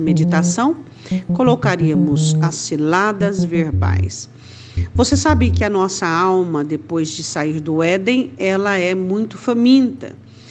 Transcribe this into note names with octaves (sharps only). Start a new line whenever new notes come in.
F3
D#3
F3
F#3
F3
D#3
C#3
D#3
F#3
F3
C#3
D#3
F3
F3
F3
F#2
F2
F2
F#2
F2